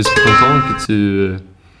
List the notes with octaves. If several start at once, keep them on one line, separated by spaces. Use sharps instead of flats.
C5
G#4
C4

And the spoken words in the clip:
suis content que tu,